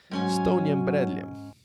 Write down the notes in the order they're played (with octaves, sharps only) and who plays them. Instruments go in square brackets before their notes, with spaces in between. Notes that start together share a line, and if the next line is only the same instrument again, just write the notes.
[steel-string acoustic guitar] G#2 C#4 G#5 [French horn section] F#3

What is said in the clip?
s Tonyjem Bradleyjem.